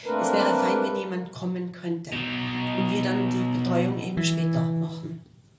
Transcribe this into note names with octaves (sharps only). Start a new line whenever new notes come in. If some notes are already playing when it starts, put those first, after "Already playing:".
A3 A#3 C4 D4 A#4 B4
B2 D#4
E3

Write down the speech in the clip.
es wäre fein, wenn jemand kommen könnte. Und wir dann die Betreuung eben später machen.